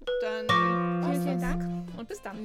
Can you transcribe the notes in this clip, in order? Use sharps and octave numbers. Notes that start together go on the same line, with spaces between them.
B4
F3 C#6 D6 A#6